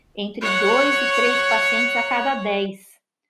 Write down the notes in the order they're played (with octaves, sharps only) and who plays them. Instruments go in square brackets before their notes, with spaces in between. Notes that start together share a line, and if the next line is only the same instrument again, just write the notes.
[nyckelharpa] C#5 F#5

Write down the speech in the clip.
entre 2 e 3 pacientes a cada 10.